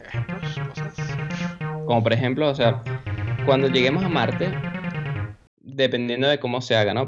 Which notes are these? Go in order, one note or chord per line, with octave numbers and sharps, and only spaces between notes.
A#2
F3
D#3
C#3
D#3
D#3
C#3
D#3
F3
F3
D#3
A#2
C3
C3
G#2
G#2
A#2
C3
D#3
F3
F3
F3
C#3
C#3
F3
F#3
F3
D#3
C#3
F3
F#3
F3
D#3
C#3
G#2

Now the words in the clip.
¿Ejemplos? ¿Cosas? Como por ejemplo, o sea, cuando lleguemos a Marte, dependiendo de cómo se haga, ¿no?